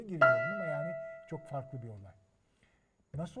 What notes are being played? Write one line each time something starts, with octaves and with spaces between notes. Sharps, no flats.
E5 F6